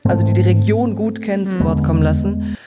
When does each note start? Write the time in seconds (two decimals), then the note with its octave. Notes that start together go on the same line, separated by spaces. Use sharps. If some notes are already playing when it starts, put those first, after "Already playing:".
0.05 G#2 A3 C4
1.60 E2 D3 G#3 B3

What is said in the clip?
also die die Region gut kennen, mhm. zu Wort kommen lassen.